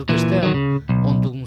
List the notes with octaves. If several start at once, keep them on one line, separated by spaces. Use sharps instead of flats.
A#2 E3
D#3 F#3
C#3
B1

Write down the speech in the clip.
do Castelo, onde um